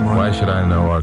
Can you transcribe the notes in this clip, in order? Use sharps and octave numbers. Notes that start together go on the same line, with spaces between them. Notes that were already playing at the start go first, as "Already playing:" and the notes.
Already playing: E2 C3 E3 A3 F5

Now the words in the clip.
Morgan? Why should I know or